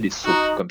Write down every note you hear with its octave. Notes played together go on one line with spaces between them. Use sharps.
D#4 F#4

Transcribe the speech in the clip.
des sauts comme